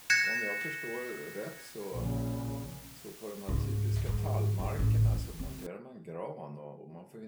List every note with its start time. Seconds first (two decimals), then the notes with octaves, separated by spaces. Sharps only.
0.10 F#6 G#6 A#6 C#7 E7
1.94 A#1 C#3
3.49 C#2 G#2
4.08 G#2
4.59 G#2
4.79 A1
5.12 E3
5.39 C4